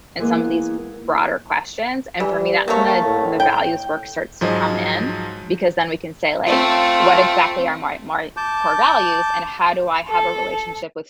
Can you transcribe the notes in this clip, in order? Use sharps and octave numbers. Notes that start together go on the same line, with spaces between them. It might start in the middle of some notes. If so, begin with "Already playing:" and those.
E3 G#3 A#3 B3
E3 G3
F#3 A3 A#3 C#5
A2
G5
G#2 F3 F#3 G#4 D#5
A3 C4 F4
A5 D6 G6
A4